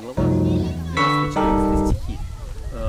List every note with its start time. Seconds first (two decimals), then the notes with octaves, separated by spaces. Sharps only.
0.17 C2 F#2 F3 F#3 A3 D#4
0.60 E2
0.97 D3 B4 C#6 E6 B6
1.36 G3 D#4 G4 A4 A#4